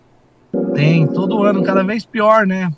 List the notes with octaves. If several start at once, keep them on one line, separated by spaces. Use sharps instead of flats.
F3 G3 A#3 B3 C#4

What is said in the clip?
Tem, todo ano, cada vez pior, né?